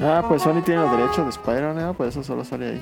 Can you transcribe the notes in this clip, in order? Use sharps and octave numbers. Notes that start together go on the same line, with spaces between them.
A#3
F#4
G#4
F#4
G#4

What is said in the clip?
Ah, pues Sony tiene los derechos de Spider-Man, ¿no? Por eso solo sale ahí.